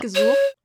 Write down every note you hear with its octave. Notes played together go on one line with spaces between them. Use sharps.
C#5